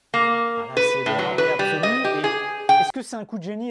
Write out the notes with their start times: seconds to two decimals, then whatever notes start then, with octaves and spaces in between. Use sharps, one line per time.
0.14 A#3
0.77 B4
1.06 A2
1.19 F#3
1.38 B4
1.59 G3
1.83 D#5
2.05 G4
2.24 G#4
2.69 G5